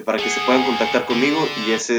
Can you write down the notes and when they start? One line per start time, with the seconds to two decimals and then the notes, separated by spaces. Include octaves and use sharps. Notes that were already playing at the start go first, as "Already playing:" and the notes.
0.19 A3 G#4 F#5
1.10 D3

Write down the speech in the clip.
para que se puedan contactar conmigo y ese